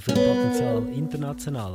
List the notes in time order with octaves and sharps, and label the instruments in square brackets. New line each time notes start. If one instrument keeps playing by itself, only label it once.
[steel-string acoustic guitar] C#4
[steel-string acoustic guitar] B3 [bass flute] C#5
[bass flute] B4
A#4
C#5
A#4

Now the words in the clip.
viel Potenzial international,